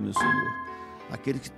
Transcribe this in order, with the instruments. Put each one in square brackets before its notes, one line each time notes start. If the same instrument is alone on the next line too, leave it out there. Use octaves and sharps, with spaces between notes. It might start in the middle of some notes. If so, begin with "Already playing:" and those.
[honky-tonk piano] C6 G#6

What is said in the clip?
meu Senhor. Aquele que,